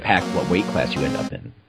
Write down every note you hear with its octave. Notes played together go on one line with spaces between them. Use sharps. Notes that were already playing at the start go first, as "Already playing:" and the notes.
C4
F#3 A#3
F#3 A#3
G#3 C4